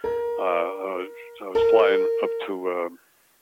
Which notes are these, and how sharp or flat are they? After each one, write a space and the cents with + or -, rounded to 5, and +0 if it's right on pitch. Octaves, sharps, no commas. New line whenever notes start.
A#4 +20
A#4 -25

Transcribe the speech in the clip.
uh, I, was, I was flying up to uh,